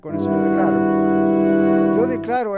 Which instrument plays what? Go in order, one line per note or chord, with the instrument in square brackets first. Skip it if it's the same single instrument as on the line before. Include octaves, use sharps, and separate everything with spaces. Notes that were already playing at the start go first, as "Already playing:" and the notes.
[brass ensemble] G#1 G2 E4 F#4